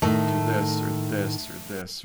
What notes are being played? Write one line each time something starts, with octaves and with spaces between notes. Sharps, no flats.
A2 D#3 A3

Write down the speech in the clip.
do this or this or this